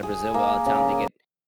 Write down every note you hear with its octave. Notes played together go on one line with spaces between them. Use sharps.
G#4
A#3
C#3